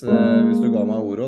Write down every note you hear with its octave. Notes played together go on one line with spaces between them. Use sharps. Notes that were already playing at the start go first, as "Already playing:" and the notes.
G#3 A#3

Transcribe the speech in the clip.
uh, hvis du ga meg ordet.